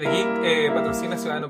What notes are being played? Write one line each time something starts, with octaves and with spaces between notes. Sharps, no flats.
G3 A#3 E4 A#4 E5
G3 A#3 E4 A#4 E5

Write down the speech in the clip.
de Geek eh, patrocina Ciudadano